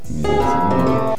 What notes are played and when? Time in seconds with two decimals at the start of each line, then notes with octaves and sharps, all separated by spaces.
0.24 G#4
0.40 F2
0.71 C3
0.87 A3